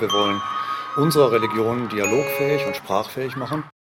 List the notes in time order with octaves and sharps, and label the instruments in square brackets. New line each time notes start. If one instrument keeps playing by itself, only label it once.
[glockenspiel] C#6 [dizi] D#6
[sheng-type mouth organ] G#4 C#5 [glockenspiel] D#7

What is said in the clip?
Wir wollen unsere Religion dialogfähig und sprachfähig machen.